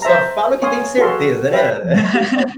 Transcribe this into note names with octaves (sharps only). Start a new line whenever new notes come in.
C5 E5 A5 A#5
C#4 C#5 F5 G#5 C6 D#6
C#4 F#4 G#4 A4 F5 C6
B4 E5 F5 G5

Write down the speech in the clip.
Só fala que tem certeza, né, Ana?